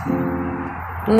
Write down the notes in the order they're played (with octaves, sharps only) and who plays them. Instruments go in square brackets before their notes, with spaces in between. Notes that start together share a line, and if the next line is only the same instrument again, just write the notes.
[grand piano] C#3 F3 A3 C4